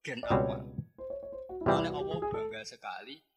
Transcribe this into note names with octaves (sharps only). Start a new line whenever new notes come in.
D5
C#2 B2 G3 C4 C#5
C5
C#5
C#5
C5
F#4
E4
E2 C3 E3 G3 C4 F4
E4
F#4
G4
G#4
G#4
A4